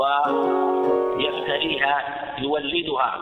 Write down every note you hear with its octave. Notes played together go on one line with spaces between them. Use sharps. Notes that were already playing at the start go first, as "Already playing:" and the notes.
C#4 G#4 A#4
F#4
D4 A#4 C#5 D#5
G5 G#5